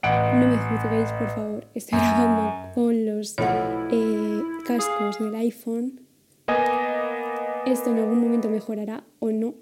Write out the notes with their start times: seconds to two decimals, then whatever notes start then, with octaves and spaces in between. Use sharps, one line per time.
0.03 A1 F#5 D7
1.93 F#2
3.38 B1 F3 A3 E4 C#5 F#5
4.79 G#4 F5
6.48 A#3 B3 D#5 G#5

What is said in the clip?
No me juzguéis, por favor. Estoy grabando con los eh, cascos del iPhone. Esto en algún momento mejorará o no.